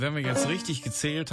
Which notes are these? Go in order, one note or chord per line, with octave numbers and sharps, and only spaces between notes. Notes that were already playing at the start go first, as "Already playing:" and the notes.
G3
B3
C#4
A#3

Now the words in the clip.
wenn wir jetzt richtig gezählt